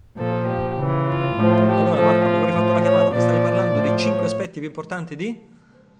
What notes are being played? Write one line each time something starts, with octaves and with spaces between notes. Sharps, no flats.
A#2 F3 A4
G4
C#3 E3
F4
A2 F3
G4
A2 F3 A4
F4
A2 F3
C#5
A#2 F3 D5
A2 F3
C#5